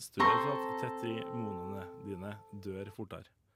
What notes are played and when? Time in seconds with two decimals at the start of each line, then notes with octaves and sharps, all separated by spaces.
0.20 C4 A4 C5 A#5 C6 C#6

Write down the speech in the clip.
større for at tetrimonene dine dør fortere.